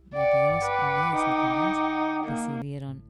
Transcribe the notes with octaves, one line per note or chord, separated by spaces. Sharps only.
D5 F#5 G5 D6
B4
D#4
A#3